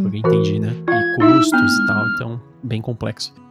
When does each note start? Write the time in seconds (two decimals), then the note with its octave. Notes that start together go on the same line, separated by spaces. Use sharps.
0.24 E3 F#4 A#4
0.88 F4 F5 G#6
1.20 D#4 E4 E5 E6
1.52 B3 D4 F6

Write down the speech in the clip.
pelo que eu entendi, né? E custos e Uhum. tal, então, bem complexo.